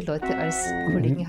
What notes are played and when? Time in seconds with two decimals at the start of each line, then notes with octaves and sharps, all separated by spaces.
0.22 C4 F#4 E5 F#5 A#5
0.63 F2 A#6